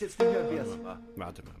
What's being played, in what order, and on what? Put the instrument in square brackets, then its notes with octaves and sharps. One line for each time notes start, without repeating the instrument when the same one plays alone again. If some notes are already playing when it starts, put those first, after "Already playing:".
[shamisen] A#3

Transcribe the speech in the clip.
jetzt nicht mehr, wer es war. Warte mal,